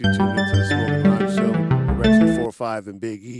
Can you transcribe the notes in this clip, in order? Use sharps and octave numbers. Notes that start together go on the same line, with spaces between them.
G2 G6
G3
G3 A6
G2 G6
D3 A6
D3
G3
G3
A3
E3
C3
C2
A3 A6
E3